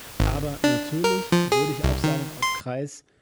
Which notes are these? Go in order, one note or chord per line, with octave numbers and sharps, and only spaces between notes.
G#1
D4
A#4
F3
G#4
C2
D#3
C6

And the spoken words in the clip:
Aber natürlich würde ich auch sagen, auf Kreis